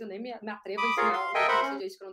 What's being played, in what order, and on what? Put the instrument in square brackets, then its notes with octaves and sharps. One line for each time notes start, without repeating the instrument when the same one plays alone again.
[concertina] B5 D6 D#6
F4 G#4 A#4 C#5 F5
F5 C6
A4 A#4 D#5 E5 G5 G#5
A#4 C5 E5 F#5 B5 C6
C#4